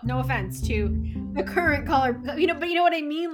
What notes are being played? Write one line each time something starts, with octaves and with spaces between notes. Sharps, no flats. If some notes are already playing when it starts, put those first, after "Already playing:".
B1 C3
A1 D#2 A3
G3 C4
E1 F#2 C4 D4
B3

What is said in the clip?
No offense to the current color, you know, but you know what I mean.